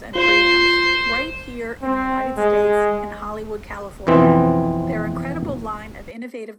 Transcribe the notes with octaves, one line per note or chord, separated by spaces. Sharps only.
F4 C5
C4
G#3
F2 B2 E3 C4